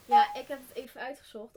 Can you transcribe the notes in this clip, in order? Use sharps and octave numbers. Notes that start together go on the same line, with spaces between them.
G#5